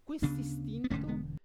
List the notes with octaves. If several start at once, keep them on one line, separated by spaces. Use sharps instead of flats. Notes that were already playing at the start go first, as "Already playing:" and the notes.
D2 C#3 B3 D4
B3
E1 E2 D3 A3 C#4
G#3 B3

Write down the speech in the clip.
Questo istinto